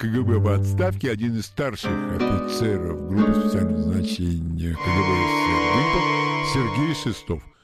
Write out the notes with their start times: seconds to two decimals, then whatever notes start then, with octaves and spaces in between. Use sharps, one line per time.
0.13 G2
1.83 G#2 C3 D4 D6
2.19 B3 D#4 F#4 B4 D5 D#5
3.17 G#3 A3 D4 D#4 C#5
4.79 D3 E4 A#4 B4 C6 C#6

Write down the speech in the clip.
КГБ в отставке, один из старших офицеров группы специального назначения КГБ СССР «Вымпел», Сергей Шестов.